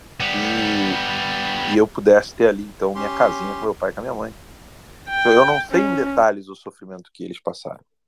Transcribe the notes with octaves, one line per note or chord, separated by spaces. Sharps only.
G3 B3
C#4 G4 C6
G5
C#4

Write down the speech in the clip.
E, e eu pudesse ter ali, então, minha casinha com meu pai e com a minha mãe. Eu não sei em detalhes o sofrimento que eles passaram.